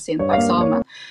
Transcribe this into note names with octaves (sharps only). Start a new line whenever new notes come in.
G2 C#5
A#3 F5
A#3 C#5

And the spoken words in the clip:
sin på eksamen.